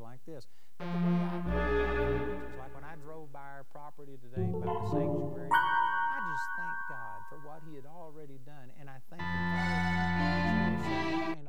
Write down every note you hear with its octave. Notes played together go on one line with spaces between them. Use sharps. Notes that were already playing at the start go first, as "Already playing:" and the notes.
F3
B1 D4 G#4
G#2 F3 F#4
A4
F5 A5 B5 C6
G#2
D3 E3 D4 F4 G#4 D5
A#5 B5 C#6 F#6 G6
F2 A5 B5
F#5
D4 F4
D2
E4 G4 B5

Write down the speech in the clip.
like this. But the way I pray about finances, like when I drove by our property today, by the sanctuary, I just thank God for what He had already done, and I thanked Him. Father, thank you that you are supplying